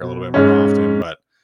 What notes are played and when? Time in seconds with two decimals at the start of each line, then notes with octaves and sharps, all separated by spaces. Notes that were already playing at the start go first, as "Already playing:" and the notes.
Already playing: B2
0.34 G#2 G#3 C#4